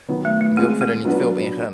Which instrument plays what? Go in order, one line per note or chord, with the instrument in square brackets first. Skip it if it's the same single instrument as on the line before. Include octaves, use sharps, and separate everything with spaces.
[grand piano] D#3 F#3 B3
[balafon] A3
A3
[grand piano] G#3 C4 F4 [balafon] A#3
[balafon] A#3
[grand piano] F#3 B3 D4 F#4 B4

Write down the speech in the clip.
Daar wil ik verder niet veel op ingaan.